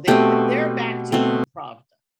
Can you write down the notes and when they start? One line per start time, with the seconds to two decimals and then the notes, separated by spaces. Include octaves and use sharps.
0.07 B2 A3 C4 G4
1.12 B2 A3 C4